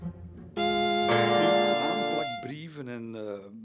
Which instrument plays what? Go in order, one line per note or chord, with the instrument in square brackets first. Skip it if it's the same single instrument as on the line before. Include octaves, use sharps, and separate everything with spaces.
[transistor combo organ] G#3 F4 [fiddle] F5
[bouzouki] A#2 D3